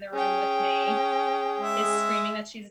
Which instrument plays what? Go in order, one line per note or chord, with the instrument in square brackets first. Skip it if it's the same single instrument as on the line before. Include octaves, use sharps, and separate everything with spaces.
[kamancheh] C#4 G5 [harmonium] G#4
[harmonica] G#3 E5